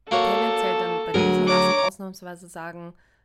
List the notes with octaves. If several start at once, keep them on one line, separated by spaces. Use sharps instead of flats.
A#3 F#4 A4 C#5
D2 F#3 G#4 A#4 G#5
C#5 A#5 D6